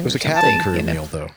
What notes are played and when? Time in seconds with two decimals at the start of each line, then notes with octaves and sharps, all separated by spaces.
0.36 A5